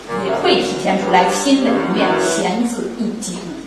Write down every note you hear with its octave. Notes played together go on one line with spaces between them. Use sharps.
A#2 D3
F#2
F#2
E3
F#3
G2 A#3
G3
F#3
G3
G2 A#3
F#2 F#3
F#2 E3
E3
E3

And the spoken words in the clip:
也会体现出来新的一面，闲字易景。